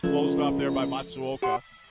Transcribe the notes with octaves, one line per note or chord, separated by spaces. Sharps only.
C#2 F3 F4 A4
G4 F#5 C6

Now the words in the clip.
Closed off there by Matsuoka.